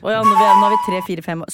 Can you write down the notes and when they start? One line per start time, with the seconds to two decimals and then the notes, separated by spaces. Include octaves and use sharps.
0.24 C#6
0.35 A5
0.47 B5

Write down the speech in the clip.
Å ja, nå, vi er, nå er vi tre, fire, fem år.